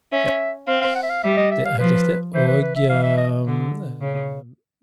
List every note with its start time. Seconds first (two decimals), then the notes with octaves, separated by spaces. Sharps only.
0.12 C#4 E5
0.67 C4 F5
0.81 F5
0.95 F#5
1.03 E5
1.09 F5
1.23 G3 E5
1.37 D#5
1.51 E5
1.65 F5
1.78 F3 B4
2.34 E3 C5
2.48 B4
2.62 B4
2.76 E5
2.89 E3 F5
3.03 E5
3.17 D#5
3.46 D3
4.01 C#3